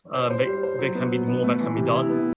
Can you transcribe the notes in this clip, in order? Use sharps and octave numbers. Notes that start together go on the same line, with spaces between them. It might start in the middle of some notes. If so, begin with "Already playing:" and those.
C5
C5
G3
C5
F#3
B3
F#3
B3
A3
E3
C3
E4
B3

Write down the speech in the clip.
Um, there, there can be more that can be done.